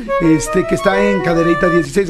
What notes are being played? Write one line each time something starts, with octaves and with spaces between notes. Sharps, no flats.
C#5
A#4
D#5
E5
C#6
B4
F#4
D5
D5